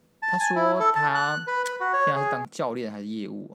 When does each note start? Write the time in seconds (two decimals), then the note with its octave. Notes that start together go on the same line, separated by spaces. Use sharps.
0.22 A5
0.40 G#5
0.56 E4
0.80 A4
0.96 A5
1.15 F#6
1.47 B4
1.64 B4
1.80 F#4
1.93 C#5
2.16 G#4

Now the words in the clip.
他说他现在是当教练还是业务？